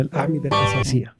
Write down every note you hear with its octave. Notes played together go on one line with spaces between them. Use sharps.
F3 B4
G#2 G3 B4 A5 C#6 D6